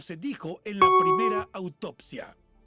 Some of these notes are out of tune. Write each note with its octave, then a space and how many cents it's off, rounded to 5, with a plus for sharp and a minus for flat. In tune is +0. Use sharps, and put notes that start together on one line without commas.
F#4 +20 C#6 +0